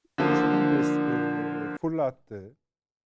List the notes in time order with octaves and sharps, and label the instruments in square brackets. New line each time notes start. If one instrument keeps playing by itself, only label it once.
[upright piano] D3 F3 A#3